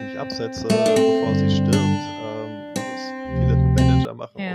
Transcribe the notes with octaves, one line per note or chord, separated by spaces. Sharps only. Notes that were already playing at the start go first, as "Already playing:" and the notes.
Already playing: C4
A3
D4
C4
G2 D3 G3
D4
C4
D2 C3 F3
C4